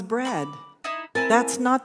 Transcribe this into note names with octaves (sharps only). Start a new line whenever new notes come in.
B5 C#6 D6
D#4 E4 D#6
C4 E4 A#4 G#5 A5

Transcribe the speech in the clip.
bread. That's not